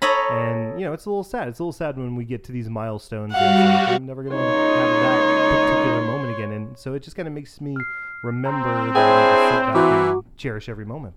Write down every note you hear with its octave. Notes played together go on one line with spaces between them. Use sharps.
A4 C#5 D#5 A#5 B5
G3 F#4 F5 F#5
C#2 A#3 D#4 C#5 C6
F6 C7
C4 A#5
D4 E4 G#4 C5 C#5 G5
E3 F#4 A#5 D6